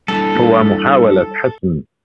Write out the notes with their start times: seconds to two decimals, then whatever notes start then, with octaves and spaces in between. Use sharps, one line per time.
0.08 G3 D4 E4 A4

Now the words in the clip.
هو محاولة حسم